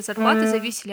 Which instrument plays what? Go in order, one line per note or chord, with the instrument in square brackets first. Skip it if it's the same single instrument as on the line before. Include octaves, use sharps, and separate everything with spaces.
[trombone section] A3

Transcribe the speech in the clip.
зарплаты зависели